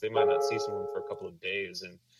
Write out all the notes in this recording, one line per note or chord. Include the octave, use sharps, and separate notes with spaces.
G#4 A4 C#5 F5 G#5 E6